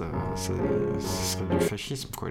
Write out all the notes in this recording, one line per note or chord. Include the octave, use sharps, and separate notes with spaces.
F#2
F3 G#3 C#4
F#2
F3 G#3 C#4